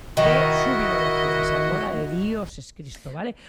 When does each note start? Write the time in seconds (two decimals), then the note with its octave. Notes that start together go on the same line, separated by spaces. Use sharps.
0.17 D#3 E4 F#4 D#5